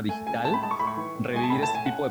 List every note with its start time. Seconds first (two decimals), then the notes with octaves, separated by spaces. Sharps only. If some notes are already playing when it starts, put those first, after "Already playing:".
0.09 A3 G#5
0.27 C#2 G#5
0.44 A2 A5
0.54 B5
0.62 G#3 A5
0.71 C#6
0.79 A2 B5
0.87 C#6
0.97 E3
1.15 A2
1.32 G#3 G#5
1.44 A5
1.50 A2 B5
1.63 A5
1.68 A2
1.75 G#5
1.86 C#3 F#5